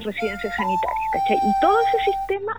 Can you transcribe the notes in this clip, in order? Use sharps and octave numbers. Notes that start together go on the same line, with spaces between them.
F5
B5
A5
B5
A5
G5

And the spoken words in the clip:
residencia sanitaria, ¿cachai? Y todo ese sistema